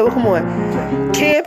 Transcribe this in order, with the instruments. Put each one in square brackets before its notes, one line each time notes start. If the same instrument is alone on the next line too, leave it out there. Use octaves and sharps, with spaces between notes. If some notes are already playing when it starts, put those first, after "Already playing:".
[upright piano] C2
A#2
F3
G#3
C#2
C#3
G3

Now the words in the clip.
well, come on. I'm returning the whole. Camp